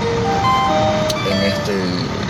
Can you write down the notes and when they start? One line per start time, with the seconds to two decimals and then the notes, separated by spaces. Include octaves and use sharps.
0.01 A#4
0.24 G5
0.44 C6
0.68 D#4
1.16 D6
1.31 D5 E5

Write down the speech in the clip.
en, este,